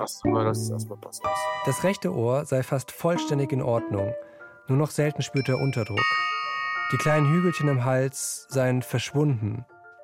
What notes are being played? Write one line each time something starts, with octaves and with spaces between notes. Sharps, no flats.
A2 A3 D4 F4 F#4
D#5 G5 B5 D6
D#4
E4
D5
D7
C#6 D#6 A#6 C#7 F7